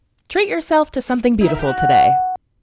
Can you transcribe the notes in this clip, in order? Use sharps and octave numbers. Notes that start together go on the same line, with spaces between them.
D#4
E5
A#4
G4
F#4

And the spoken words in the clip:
treat yourself to something beautiful today.